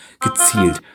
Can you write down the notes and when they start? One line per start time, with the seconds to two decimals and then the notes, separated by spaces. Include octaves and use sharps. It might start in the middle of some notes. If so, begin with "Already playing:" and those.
0.22 C4
0.40 F4
0.56 F4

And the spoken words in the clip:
gezielt.